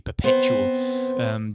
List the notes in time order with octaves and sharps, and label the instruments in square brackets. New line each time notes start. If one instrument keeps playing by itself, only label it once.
[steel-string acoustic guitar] B3 C4 C5